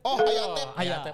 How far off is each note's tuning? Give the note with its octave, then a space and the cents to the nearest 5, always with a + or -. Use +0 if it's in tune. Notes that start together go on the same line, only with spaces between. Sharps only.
A4 -40 F5 +0